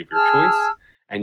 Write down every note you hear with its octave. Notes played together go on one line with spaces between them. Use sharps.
G#4 A5 E6 F6